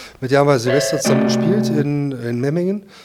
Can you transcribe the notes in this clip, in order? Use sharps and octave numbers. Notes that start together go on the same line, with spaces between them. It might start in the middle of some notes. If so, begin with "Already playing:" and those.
C5 C#5 E5
C3 A3 F#4 G4 D5 D#5